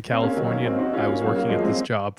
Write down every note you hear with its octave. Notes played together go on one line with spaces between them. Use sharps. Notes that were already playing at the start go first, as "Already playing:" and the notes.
C4
A#3 C#4
D#3 F#3
A#3 C#4
C4 D#4
D#4 F#4
C#4 F4
A#3 C#4
F#3 A#3
F#3 A#3
F3 G#3
G#3 C4